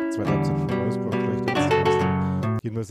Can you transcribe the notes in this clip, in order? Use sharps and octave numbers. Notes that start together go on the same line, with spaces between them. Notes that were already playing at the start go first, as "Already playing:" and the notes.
Already playing: C#4 E4
E2 D3 G3
B2 G3
B2 G3
G4
F#2 C#3 F#3 D4 F#4
F#4 A4
F#4 A4
F#2 C#3 F#3
A2